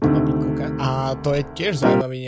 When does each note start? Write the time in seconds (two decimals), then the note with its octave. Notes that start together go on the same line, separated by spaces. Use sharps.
0.02 D2 C3 D#3 A3
1.83 A#2 G3 C4 G4 A#4